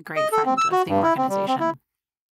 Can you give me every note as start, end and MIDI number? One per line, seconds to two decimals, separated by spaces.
0.16 0.28 75
0.32 0.43 69
0.45 0.54 60
0.57 0.68 88
0.72 0.82 66
0.88 1.02 43
1.03 1.14 64
1.17 1.27 60
1.29 1.45 55
1.48 1.55 60
1.60 1.70 64